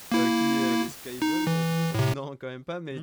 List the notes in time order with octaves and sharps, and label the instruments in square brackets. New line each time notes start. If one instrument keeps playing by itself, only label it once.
[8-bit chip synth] A#3 E4
D#4
E3
A2 C3